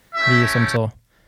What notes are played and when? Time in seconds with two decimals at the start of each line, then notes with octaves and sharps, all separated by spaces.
0.15 A3 C#4 E4 G4 E5